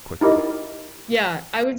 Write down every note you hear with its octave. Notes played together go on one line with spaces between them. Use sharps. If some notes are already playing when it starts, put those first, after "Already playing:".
D#4 E4 G4 A#4 D#5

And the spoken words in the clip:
quickly. Yeah, I would